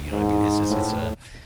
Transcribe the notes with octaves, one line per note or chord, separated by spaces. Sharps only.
G#2
A2